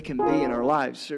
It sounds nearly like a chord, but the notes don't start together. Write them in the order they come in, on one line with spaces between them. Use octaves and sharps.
G#4 F4 A#4 C#4